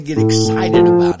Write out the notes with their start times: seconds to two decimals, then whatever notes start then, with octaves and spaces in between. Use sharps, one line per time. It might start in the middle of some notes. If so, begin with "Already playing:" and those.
0.16 A2
0.45 A2
0.74 F3